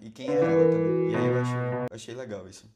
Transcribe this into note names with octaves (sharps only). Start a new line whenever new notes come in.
C#5
D3 B4
E3
A#4
F#4
B2
B2